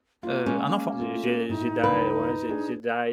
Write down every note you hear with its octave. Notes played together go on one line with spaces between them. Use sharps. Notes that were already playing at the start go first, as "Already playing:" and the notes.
A#3 F4
G#3 C#4
A3 F4
A2 D#4
C#2 G2 B4
D4 G#4